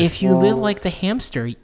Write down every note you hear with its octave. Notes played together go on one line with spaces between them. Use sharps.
C3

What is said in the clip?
if you live like the hamster,